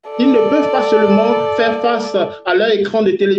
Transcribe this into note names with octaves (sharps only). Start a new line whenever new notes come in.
A4 D5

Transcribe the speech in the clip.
Ils ne peuvent pas seulement faire face à leur écran de,